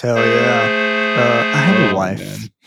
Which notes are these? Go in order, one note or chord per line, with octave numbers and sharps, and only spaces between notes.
A3 G#4 C5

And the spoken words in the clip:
hell yeah uh, i have oh, a wife